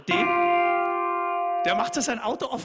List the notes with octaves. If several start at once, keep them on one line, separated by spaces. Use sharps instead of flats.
F4 G4